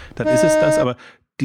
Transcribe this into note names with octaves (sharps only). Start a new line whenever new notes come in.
D#4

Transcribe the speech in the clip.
dann ist es das. Aber